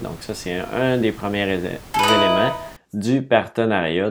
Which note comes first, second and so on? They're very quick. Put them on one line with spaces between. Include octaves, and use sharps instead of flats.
A4 B4 D#4 E4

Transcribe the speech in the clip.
Donc ça c'est un, des premiers éléments du partenariat.